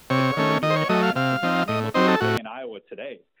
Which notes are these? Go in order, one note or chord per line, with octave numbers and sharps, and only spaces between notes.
C3 C#5
D#3 A3 C#4
D#3 D#5
C5
C#5
F#3 A3 D#5
F5
C3 F5
F3 C4 D#4
A2 D#5
F#3 C4 D#4 C5
A4
A2 F#4